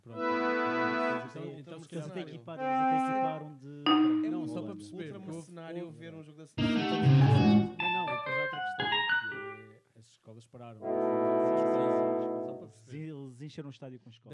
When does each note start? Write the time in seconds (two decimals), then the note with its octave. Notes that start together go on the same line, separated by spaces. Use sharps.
0.12 A3 B3 E4 B4 E5
2.56 C4
3.86 D#4
6.58 A#3 D#4
6.75 A3 G4 F#5
7.03 C#3 C4
7.21 A2 C3 G#5
7.35 A1 G#3 F4 F#4
7.80 A5
8.08 D5
8.26 C5
8.53 F#5
8.80 G#4
8.92 A#5
9.09 F#6
9.32 G4
10.82 B2 A3 D#4 E4